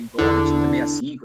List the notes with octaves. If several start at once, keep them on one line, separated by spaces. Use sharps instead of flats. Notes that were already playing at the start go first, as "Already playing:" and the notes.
E2 D3 E4